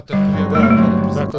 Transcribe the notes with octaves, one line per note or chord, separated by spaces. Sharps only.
G1 G3
G2 F#3 C4 D#4
G1 A3
A#3
A3
G2 F#3 C4 D#4
G1